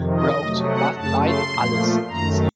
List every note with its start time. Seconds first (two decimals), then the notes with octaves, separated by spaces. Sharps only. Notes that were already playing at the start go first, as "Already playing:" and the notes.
Already playing: F2 C3 D#3
0.12 D#5
0.41 C3 F#3 A3
0.69 F#5
0.97 F#2 C#3 A3 A5
1.25 C6
1.53 A#2 F3 A3
2.09 F#2 D#3 A3 A#5